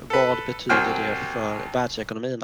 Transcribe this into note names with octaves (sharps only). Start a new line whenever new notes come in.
A4 B4
C2 F#3 C5 G5 G#5 F6